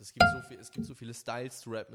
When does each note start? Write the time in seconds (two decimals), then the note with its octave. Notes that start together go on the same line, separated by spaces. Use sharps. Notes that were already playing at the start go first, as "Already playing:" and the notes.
0.21 F5